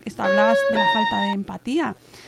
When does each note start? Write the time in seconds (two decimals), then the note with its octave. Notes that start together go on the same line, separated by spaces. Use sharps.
0.23 C#5
0.76 A#5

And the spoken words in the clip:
Esto hablabas de la falta de empatía,